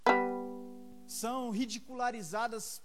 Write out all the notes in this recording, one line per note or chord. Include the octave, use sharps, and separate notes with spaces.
G3 B3